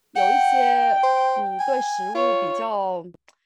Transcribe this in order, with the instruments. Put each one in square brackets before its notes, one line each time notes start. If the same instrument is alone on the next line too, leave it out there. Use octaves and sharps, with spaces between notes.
[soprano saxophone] F#5 [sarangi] G5
[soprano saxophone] C5
G#5
[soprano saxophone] F4 [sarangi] C#5